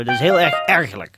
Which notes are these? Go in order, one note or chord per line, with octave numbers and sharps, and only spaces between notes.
G5
F5
F5
D#5